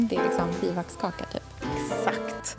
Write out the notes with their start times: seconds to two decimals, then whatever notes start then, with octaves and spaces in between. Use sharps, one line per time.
0.16 B3 C4 F4 A4 G5 G#5
1.63 B2 D3
1.89 A3 A#4 D5 F5